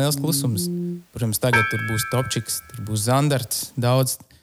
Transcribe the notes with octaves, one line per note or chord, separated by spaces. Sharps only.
C#3
F3
E6 G6 G#6 C#7 D7